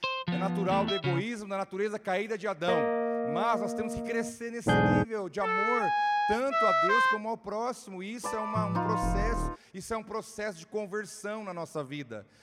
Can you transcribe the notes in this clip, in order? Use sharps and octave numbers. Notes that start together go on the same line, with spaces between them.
C5
F3 B3
E2 A3
E5
C#3 C#4
A#3 D#5
B1 E2 G#2 D4 G#4 G6
A4
G#5
E5
C5
B4 D5 A5
A2 F3
D#4 F4
F1
D#1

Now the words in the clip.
É natural do egoísmo, da natureza caída de Adão. Mas nós temos que crescer nesse nível de amor, tanto a Deus como ao próximo. Isso é uma, um processo, isso é um processo de conversão na nossa vida.